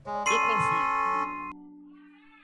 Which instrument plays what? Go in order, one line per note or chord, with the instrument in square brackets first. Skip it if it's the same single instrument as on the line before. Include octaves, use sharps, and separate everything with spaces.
[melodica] G#3
[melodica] C#4 A4 [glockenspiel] C6 C7 D#7